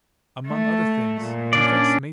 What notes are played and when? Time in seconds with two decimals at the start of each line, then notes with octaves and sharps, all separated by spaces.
0.48 A3
1.22 A#2
1.53 C#4 D4 D5